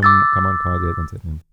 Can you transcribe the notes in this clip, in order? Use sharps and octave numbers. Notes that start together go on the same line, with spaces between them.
D6 E6 A6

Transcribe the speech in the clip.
ähm, kann man quasi Elternzeit nehmen.